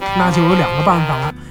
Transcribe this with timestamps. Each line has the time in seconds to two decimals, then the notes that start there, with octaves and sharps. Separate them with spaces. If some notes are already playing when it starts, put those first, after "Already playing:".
Already playing: G3
0.30 F3
0.88 D#3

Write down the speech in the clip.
那就有两个办法了，